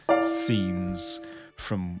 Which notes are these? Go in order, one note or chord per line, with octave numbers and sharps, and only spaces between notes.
E4 D5 F5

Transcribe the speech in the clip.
scenes from